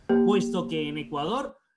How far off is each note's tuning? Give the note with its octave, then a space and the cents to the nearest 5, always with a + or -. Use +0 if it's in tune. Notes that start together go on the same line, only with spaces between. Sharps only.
A#3 +20 G4 +0